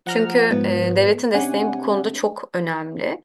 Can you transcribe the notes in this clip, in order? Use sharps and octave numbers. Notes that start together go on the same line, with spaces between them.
F3 F#5 A#5 F6
G#2 B3
C3 C#4 D4 F#5 G#5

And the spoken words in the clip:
Çünkü e, devletin desteği bu konuda çok önemli.